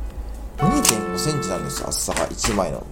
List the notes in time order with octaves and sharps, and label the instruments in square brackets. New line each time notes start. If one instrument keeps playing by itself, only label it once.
[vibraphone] F#3 F4 C6 [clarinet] A4 [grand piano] F#5 C#6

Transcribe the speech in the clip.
2.5センチなんですよ、厚さが1枚の。